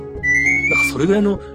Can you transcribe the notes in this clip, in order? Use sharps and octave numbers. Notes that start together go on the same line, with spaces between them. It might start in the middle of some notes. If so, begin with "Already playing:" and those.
B6
C7
C#7
C#7
D7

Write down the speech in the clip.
なんかそれぐらいの